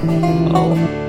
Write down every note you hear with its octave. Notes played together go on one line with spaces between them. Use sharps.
E3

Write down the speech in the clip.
Oh,